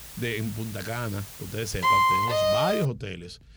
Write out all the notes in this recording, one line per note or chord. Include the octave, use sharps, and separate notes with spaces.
C6
D#5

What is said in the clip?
de en Punta Cana, para ustedes sepan, tenemos varios hoteles